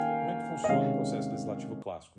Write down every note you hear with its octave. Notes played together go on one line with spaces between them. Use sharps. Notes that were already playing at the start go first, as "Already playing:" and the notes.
Already playing: D#3 A#3 C#4 F5 G5 G#5
D#5
C3 D#3 G#3 C#4 F5